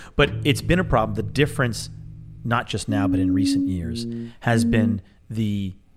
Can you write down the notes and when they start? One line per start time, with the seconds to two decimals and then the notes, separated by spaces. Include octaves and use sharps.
0.23 A1 D#2
2.89 C#4
3.83 A#2
4.53 A#3